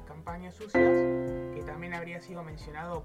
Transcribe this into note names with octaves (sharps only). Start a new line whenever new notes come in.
C3 F4 C5 B6